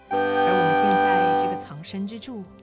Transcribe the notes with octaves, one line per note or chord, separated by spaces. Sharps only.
G2 B3 G5